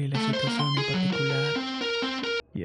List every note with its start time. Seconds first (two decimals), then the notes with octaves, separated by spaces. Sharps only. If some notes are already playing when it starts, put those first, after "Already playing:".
0.15 A3
0.34 C5
0.47 A#3
0.60 C6
0.78 G#4
0.94 F#3
1.13 A#4
1.31 A#4
1.56 C4
1.81 A#4
2.02 C4
2.24 A#4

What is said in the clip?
y la situación en particular y